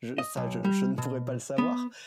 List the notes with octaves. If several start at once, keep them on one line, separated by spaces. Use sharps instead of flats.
D#5
B1
G3
B2
B3